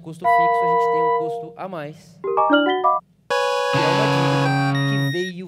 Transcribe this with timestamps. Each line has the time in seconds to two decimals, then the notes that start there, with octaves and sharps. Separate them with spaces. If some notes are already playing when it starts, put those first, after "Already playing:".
0.24 A#4 F5 B5
2.24 G4 A#4
2.37 D#5 G#5 A#5 C#6 D6
2.50 D4 E4 D5 F6 F#7
2.66 F#4 F#5 A6 B6 G7
2.84 D#5 F5 F#5 B5 D6
3.30 B4 C#5 G#5
3.74 C#3 A5
4.45 G5
4.75 A#6